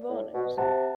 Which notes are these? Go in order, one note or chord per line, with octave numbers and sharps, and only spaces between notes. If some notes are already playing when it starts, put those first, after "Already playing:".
Already playing: D5
A2
B2
C3 F#5 A5